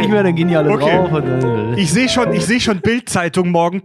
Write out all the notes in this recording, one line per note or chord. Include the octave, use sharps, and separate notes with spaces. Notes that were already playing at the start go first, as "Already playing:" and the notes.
Already playing: C2 C3 F3 A#5
G#5
F4
G4
G#4
E2 E3 G#3 F4
F4
A#4
E5
C#5
E3 A#3 F4 G#4 C5